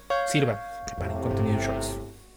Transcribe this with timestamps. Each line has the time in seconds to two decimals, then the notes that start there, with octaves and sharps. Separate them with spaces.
0.10 C#5 F5 G6
0.98 F2 A2 C3 F3
1.31 G1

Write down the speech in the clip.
sirvan, preparen contenido en shorts.